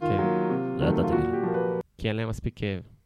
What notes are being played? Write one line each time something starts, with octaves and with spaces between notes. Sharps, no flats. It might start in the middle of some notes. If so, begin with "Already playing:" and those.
Already playing: D#3 F4
F#3 A#3
C3
D#3 F#3 A3
F4
A#2 F#4
G4
F3 A#3
B4